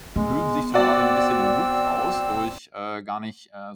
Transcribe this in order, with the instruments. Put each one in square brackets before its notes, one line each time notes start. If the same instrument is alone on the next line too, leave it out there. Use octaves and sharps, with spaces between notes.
[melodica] G#3 [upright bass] B3
[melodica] C4 E6 [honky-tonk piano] F#4 D5